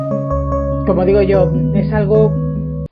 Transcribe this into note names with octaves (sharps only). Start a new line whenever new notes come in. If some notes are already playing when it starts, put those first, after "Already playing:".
Already playing: C#3 C#4 D#5
G#3 C#5
C#2 C#5
C#3 C#5
C#4
G#3
C#2
D#3 B4
B3
G#3
D#2
D#3 C#5
B3
G#3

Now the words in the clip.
como digo yo, es algo